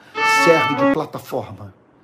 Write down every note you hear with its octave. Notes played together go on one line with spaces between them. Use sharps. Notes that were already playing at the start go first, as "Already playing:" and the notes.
D4 A4
C#4
D4
B3
C#4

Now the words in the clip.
serve de plataforma